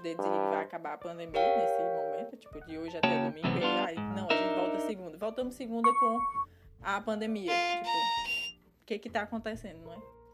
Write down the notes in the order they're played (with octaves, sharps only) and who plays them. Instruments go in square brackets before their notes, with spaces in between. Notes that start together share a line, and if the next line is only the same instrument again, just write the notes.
[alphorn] G2
[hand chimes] G4 A#4 C#5 F5 G5
[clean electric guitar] C#3 A#3 F#4 C#5 G5 A5
F#2 A2 C3 E3 B3 C4
G3 B3 D4 F4
G#2
D4 D#4 A#4 E5
[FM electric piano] C#6
[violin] F4
A#5
F7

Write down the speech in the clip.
dedos e vai acabar a pandemia nesse momento, tipo, de hoje até domingo. E aí, ai, não, a gente volta segunda. Voltamos segunda com a pandemia. Tipo, o que que tá acontecendo, não é?